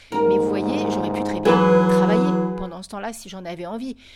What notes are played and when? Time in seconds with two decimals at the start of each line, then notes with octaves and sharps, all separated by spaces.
0.12 D#1 G#2 A#4
1.45 E3 F#3 G#4 B4